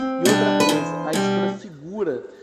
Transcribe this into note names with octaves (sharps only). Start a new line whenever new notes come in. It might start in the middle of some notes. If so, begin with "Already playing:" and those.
Already playing: C4
B2 G3 D4
B4
E2 C5
B2 G3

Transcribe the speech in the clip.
E outra coisa, a editora Figura